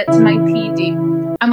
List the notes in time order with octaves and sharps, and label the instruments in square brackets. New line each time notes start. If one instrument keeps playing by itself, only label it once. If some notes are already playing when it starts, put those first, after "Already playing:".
[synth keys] C#3 E3 E4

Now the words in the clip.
it to my PD. I'm